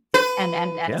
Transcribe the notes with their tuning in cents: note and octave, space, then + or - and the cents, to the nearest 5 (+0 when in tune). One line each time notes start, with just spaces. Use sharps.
B4 +25